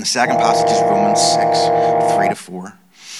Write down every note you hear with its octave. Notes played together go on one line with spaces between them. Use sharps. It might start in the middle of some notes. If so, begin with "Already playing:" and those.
A#2 D#3 E3